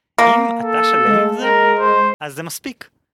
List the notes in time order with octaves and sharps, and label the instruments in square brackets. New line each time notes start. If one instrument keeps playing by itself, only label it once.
[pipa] A#3
[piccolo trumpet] A4
[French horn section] G#3
[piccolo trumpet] A#4
C5